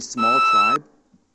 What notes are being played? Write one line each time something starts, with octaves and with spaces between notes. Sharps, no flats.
E6